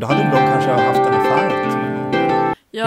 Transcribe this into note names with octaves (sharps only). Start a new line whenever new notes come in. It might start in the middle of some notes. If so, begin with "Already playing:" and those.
D3 A3 C4 E4 D5 G5
G4 C5
C3 G3 D4
G4 C5
G4
G3 D4 A4
G4 C5
A4 D5
G4 C5
C3 A3 D4
E3 C4 E4 G4 C5
A4